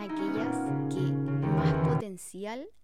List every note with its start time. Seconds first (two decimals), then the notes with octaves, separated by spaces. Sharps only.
0.01 E4
0.09 D#4
0.18 C#4
0.27 B3
0.35 A#2 A#3
0.66 C#3
0.97 C#3
1.27 C#3
1.42 D#2 D#3
1.58 E2 E3
1.73 D#2 D#3
1.84 B2